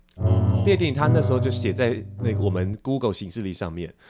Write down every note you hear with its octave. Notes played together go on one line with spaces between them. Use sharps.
F#2 A2
G2 B2
G2 B2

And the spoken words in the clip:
哦，毕业典礼他那时候就写在那个我们 Google 形式里上面。